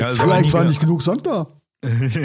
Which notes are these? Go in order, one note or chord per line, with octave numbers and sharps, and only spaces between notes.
D3